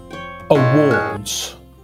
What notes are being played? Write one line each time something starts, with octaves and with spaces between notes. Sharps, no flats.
C#5 G5
A2 F4 D#5
G#4 F6 F#6